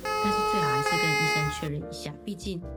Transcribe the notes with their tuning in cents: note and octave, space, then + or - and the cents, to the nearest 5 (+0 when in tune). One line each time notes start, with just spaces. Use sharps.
G#4 +45
G#4 +20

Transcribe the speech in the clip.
但是最好还是跟医生确认一下，毕竟